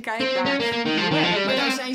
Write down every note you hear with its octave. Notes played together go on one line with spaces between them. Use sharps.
C4
C#4
A#3
A#3
D#3
F3
D#3
F3
G#3
G3
C4
C#4
C4